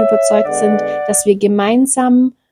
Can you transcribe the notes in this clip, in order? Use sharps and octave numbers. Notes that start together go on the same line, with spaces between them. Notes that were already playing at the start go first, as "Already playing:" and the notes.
Already playing: C#5 E5
D3 G#3 B3 D5 F#5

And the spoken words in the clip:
überzeugt sind, dass wir gemeinsam